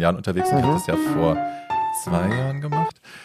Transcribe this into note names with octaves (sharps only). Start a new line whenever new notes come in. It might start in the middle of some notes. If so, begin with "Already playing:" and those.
F#4
A#5
D#4
D3
F5
A5
F2
A#6
A4